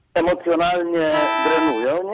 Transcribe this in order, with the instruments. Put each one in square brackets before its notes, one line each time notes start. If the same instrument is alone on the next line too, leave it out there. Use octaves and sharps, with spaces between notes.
[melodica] E4 [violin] G5 A5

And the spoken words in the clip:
emocjonalnie drenują.